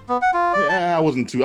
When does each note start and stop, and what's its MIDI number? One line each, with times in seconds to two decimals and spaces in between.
0.09 0.17 59
0.22 0.31 78
0.34 0.53 65
0.53 0.67 74
0.69 0.77 81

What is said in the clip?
yeah, I wasn't too.